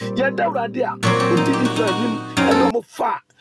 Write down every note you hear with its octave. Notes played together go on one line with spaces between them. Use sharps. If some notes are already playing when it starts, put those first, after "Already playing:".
Already playing: A#2 G3 C4
A#2 F#3 C4 F#4
G4
D#4
G4
F#4
D#4
F#4
F#2 F#3 C4 D#4
A4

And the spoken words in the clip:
Yɛda Awurade a odi Israel nim ɛde ɔmo fa